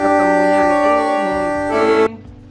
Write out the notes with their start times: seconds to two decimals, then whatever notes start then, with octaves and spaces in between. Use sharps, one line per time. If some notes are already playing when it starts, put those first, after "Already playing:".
Already playing: D4 G4
0.69 C#5
0.83 D5
0.97 C#5
1.69 A3 C#4 E4 A4 D5